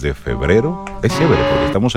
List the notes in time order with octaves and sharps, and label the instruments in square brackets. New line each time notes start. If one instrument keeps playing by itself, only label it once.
[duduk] G3
[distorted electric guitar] C#3 F#3
[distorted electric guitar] D3 G#4 [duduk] C#5